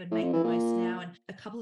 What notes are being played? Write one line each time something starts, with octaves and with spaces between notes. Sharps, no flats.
A2
F2
E3
A#2